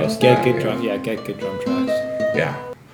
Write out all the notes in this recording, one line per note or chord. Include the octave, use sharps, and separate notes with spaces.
A3
G#4
F3
C4
D5
B4
C4
D#5
D#5
B3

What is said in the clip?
most Get of that. good yeah. drum. Yeah, get good drum tracks. Yeah,